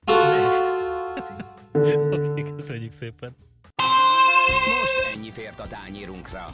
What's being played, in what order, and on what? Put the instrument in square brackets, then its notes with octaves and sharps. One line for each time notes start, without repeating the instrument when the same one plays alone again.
[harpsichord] F4 F#4 A4
[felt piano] D3
[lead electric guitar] C5